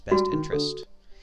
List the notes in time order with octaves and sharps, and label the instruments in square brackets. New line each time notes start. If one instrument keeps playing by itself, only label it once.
[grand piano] G3 [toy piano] F#4
[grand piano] D#3
[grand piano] D3 [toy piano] A4